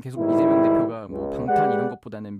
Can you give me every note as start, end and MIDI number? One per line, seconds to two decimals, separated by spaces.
0.17 0.86 44
0.17 0.86 51
0.17 0.86 52
0.17 0.86 55
0.17 0.86 64
1.09 1.47 37
1.47 1.86 56
1.47 1.86 67
1.47 1.86 71
1.47 1.86 74
1.47 1.86 78